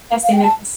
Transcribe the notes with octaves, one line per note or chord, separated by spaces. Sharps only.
F5
G5
A5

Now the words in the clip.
Las tinajas.